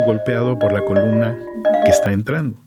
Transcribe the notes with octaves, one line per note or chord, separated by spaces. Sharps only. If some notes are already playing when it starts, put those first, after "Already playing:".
Already playing: D#5
C5
G4
D4
D4 D#5
G4
F4 D5
F4
F4
F4
D4 D#5
F5
G4 D#5
D5